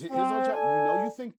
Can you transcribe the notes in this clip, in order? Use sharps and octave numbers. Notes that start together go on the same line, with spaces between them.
C4
A4 D5 G#5